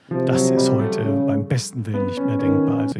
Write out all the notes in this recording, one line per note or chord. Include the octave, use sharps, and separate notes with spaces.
C3 F3
F#3
G3
A3
C#3
B3
C#4
D#3 C#4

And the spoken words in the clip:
Das ist heute beim besten Willen nicht mehr denkbar. Also